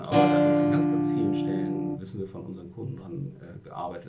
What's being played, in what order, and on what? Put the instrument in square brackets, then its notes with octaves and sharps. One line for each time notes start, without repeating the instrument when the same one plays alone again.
[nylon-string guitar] D3 F3 D4